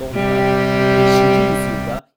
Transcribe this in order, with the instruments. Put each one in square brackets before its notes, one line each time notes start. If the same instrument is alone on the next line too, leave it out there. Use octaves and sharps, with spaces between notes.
[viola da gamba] C3 G3 G4